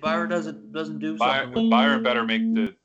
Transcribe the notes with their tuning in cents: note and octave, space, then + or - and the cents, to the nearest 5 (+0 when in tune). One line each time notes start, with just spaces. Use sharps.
A3 -25
A3 +45